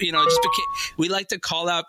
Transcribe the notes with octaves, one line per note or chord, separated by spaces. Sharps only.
D6
B4
A#5
C#6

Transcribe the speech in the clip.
You know, just became. We like to call out.